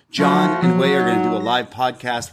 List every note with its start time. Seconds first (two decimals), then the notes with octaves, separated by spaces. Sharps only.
0.19 F3 F#3 A3 F#4
0.62 F3 F#3
0.99 D#4
1.40 A#6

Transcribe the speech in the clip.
John and Wai are going to do a live podcast.